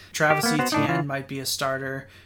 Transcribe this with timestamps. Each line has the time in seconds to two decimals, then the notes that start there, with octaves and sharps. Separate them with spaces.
0.30 G4
0.43 A#3 B3
0.59 B3 F#4 C5
0.72 A2 D4 D#4
0.89 E3 F4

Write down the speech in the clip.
Travis Etienne might be a starter,